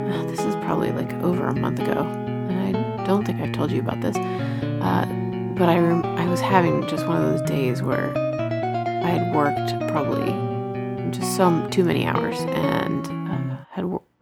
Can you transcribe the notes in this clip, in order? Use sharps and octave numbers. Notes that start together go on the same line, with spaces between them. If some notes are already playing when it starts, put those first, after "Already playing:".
Already playing: C3 G#3 G#4
E3
E3 G#3 G#4
E3
B2
B2
B2
B2
B2 G#3 G#4
B2
B2
B2
A#2 A3 A4
A#2 G3 G4
A#2
A#2
A#2
A#2
A#2 F#3 F#4
A#2 C#3 C#4
A#2 D3 D4
A#2 F#3 F#4
A#2
A#2
A#2
E4
A#2 F4
F#4
A#2 G3 G4
A#2 C4 C5
C3 B3 B4
C4 C5
D#3
D4 D5
C3 D#4 D#5
C3
D#3
C3
C3 D4 D5
C3 D#4 D#5
D#5
A#2 E4 E5
E4 E5
A#2 F#4 F#5
F4 F5
A#2 F4 F5
F#4 F#5
A#2
F4 F5
A#2 F#4 F#5
F#5
A#2 F4 F5
A#2 D#4 D#5
D4 D5
A#2
C#4 C#5
F#4
B2 G3 G4
B2
B2
B2
B2 F#3 F#4
G4
B2 G#3 G#4
B2
B2
E3 A#3 A#4
B3 B4
E3
C4 C5
E3 C#4 C#5
E3
E3
C3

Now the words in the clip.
this is probably like over a month ago, and I don't think I've told you about this. Uh, but I rem- I was having just one of those days where I had worked probably just so too many hours and uh, had